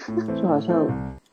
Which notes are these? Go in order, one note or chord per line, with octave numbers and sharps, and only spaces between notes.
A2
E3 A3 C4
A2
E3 A3 C4
C2